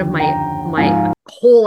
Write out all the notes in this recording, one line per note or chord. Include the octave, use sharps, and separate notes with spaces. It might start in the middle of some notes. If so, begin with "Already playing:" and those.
Already playing: D#2 D3 F3 G5
G5 A#5
G#2 F3 F5 G#5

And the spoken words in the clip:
of my my whole